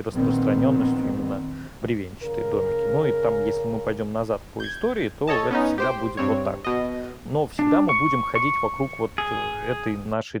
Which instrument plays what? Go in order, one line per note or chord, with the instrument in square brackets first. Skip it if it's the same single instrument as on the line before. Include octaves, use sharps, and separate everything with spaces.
[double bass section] A#1 A#2 D#3 B3 C4
[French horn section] C#3 A#4
[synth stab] G6 G#6
A4 C#5 D#5 A5
B3 C#4 D#4
G4 C5 G5
G2 C4 C#5
B2 D#5
[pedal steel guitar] D4
C#6
C#6
G#4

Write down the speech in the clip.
распространенностью именно бревенчатые домики. Ну и там, если мы пойдем назад по истории, то это всегда будет вот так вот. Но всегда мы будем ходить вокруг вот э, этой нашей